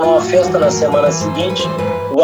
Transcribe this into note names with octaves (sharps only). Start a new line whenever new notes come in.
A2 F4
A2 F#4
G3
E3 F#4
A2 A#4
A2
G3 B4
E3
G#2 C5
G#2
C#5
G3 B4
E3 C5
G#2 B4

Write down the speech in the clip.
numa festa na semana seguinte, o